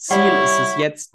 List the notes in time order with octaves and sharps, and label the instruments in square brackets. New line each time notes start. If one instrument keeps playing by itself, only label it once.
[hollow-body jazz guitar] G3 [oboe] E4 [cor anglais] C#5 [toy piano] D5 F#5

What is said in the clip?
Ziel ist es jetzt